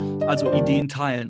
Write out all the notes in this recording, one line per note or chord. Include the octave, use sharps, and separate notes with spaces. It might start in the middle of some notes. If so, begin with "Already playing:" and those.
Already playing: G2 D3 G3
D#5
D5
C5
F2 D#3 G3 A#3 D5